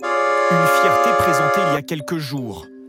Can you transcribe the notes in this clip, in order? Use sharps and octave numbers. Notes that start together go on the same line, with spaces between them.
F4 G#4 C#5 D5 F5